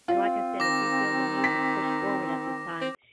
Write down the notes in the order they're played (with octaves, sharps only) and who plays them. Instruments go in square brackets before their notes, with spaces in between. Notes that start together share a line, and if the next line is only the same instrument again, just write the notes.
[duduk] C4 [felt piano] F4
[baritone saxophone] D#3 [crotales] D6 A#6
[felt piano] B6
[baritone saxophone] C4